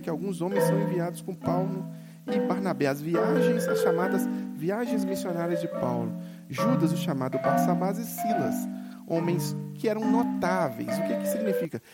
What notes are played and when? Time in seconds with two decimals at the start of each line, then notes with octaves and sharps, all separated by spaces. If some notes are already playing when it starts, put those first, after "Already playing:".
Already playing: F3 B3 D4
0.51 B4
0.56 E3 A3 D4 C5
1.41 E3 A3 C4
2.28 G3 B3 D4 B4
3.14 F3 A3 D4 A4
3.36 B4
3.57 C5
3.68 A4
3.79 B4
4.00 G3 B3 D4
4.86 C4 D5
4.90 G3
5.08 D5
5.29 C5
5.41 C5
5.51 D5
5.72 F3 A3 D4
6.58 D3 F3 A3 D4
7.33 E5
7.44 F3 B3 D4 F5
8.18 F5
8.30 G3 B3 D4 E5
9.16 D3 G3 D4
10.02 G3 C4
10.45 E5
10.88 G3 D4 E5
11.09 D5
11.25 D5
11.32 C5
11.46 B4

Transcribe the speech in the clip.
que alguns homens são enviados com Paulo e Barnabé, as viagens, as chamadas viagens missionárias de Paulo. Judas, o chamado Barsabás e Silas, homens que eram notáveis. O que, que significa?